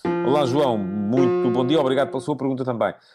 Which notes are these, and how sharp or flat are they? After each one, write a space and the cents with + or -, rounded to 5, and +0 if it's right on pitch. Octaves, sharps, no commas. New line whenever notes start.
F3 -20
F3 +40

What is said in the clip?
Olá, João, muito bom dia, obrigado pela sua pergunta também.